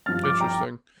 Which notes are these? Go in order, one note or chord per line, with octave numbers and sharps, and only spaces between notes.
G2 F3 F6 A6
D6 F6
G5 A#5